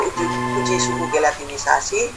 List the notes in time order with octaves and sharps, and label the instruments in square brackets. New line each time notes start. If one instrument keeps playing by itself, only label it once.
[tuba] B2 [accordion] A5 C6